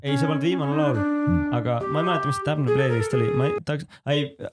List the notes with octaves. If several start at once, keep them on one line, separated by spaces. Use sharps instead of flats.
C#4
C#4
C#4
D#4
D4
D4
G4
G#4
A4
A#4
A4
G#4